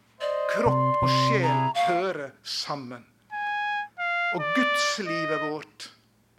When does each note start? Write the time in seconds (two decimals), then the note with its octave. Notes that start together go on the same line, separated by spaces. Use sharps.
0.21 C5 D5 D#5
0.66 C3 C6
1.02 C3
1.42 D4 E4 G#4 A#5
1.75 G#3 A#3 F5 C#6
3.33 G#5
3.99 F5
4.40 D5
5.07 D#5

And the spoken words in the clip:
Kropp og sjel hører sammen. Og gudslivet vårt